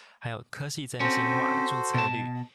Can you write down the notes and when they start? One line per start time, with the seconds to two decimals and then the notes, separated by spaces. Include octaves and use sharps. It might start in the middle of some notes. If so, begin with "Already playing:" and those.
1.00 C4 C#4 F#4 A4 C5
1.94 B2 A5